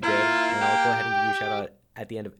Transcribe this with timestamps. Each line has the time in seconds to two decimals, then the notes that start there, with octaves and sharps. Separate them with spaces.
0.04 A#3 E4 F4
0.62 G4 G5